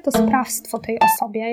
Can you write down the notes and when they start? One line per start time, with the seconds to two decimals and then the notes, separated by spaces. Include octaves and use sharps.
0.14 A3 A#3
1.01 A5